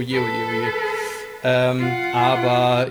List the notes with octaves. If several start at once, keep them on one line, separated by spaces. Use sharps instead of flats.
A4 B4
F4 F#5